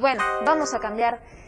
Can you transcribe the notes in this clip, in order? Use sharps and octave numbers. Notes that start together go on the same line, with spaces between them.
G4 C5 D#5 F#5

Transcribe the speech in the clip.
bueno, vamos a cambiar